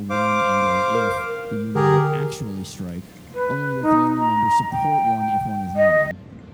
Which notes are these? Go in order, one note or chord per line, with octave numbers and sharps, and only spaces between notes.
C5 F5 D6
A#4
D3 G4 G#4 A#4
B4
D#4
A#5
G5
D#5